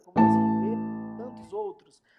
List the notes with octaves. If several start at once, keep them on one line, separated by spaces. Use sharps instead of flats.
A1 E3 A5